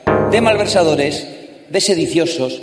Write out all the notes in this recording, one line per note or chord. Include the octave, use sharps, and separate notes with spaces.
D2 G#2 D#3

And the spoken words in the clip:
de malversadores, de sediciosos.